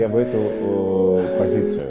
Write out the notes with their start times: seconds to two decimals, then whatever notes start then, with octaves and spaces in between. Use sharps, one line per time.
0.08 B3 F#4 D#5
0.17 C#5
0.28 B4
0.37 A4
0.47 A3 E4
0.87 F#3 C#4 F#4 B4
1.07 C#5
1.26 G#3 B3 F#4 A4
1.46 G#4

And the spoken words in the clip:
я в эту э, позицию.